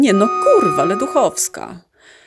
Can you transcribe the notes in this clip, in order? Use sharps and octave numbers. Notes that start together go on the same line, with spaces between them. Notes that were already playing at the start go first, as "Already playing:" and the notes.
F#4 D#6